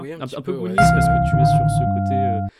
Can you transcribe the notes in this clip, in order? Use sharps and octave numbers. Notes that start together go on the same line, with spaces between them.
D1 C2 E3 F5
A1 D3 D#3
G2